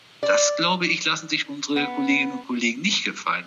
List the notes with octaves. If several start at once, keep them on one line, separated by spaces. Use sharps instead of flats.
D5
B3